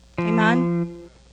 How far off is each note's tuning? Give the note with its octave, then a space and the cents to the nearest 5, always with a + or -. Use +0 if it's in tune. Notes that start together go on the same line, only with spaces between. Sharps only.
F3 -30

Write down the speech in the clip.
Amen?